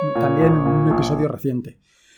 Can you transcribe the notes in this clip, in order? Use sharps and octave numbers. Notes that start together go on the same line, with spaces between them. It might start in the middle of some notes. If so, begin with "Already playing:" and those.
Already playing: C#5
A#2
A#1
A#2
A#1